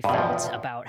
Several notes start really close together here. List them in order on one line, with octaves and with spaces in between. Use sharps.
G2 B2 E2 F3